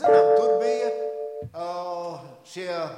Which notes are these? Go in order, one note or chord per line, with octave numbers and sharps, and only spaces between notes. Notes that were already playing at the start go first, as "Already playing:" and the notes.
A4 D5 F5